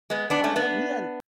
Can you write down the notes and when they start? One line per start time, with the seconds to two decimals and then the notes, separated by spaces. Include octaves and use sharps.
0.10 G#3 B3
0.30 B3 D4
0.44 A3 C#4
0.56 B3 D4